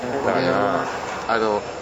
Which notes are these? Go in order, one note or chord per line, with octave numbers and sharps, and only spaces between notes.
B2
C#3
A#2
C3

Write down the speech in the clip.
たが、あの